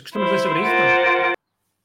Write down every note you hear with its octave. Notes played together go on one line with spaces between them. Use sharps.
E4 C5
F4 A#4 C5 F#5 D6